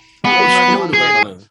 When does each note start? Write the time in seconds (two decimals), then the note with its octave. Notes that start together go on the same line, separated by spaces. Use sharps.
0.25 B3
0.93 G#4